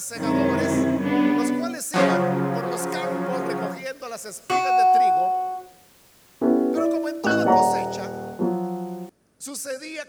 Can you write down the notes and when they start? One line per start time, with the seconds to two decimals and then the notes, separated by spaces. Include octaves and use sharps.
0.17 F#2 C3 D#3 G#3 C#4 E4
1.00 C#3 G3 B3 D4
1.94 C#3 F3 F#3
4.50 F#4
6.41 B3 C#4 E4 G4 A4 B4
6.76 E4 D5
7.24 A1 E3 F#6
7.43 D#1 A#1 C#5 D5 F#5 A#5
8.39 F3 F#3